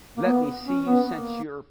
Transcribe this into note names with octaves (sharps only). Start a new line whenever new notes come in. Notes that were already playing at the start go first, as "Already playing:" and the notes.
A#3
B3
C#4
B3
A#3